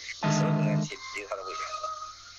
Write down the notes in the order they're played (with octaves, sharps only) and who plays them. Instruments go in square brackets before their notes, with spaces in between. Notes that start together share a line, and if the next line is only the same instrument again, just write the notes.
[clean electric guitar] D3 D#3 G#3 D#5 E5 A5